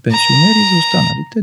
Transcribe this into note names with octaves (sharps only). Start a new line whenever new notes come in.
A#5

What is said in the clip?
пенсионери, и за останалите